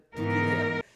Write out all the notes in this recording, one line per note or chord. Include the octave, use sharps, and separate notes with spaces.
G#2 E3 B3 D#4 A#4